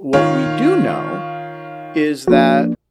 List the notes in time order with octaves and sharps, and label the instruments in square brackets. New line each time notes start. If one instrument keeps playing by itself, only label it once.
[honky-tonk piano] D#3 F4 C#5
[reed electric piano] F3 A#3 D4 [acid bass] F#4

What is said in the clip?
What we do know is that,